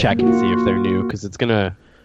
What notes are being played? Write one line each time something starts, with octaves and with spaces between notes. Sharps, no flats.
A#3
F#4
F4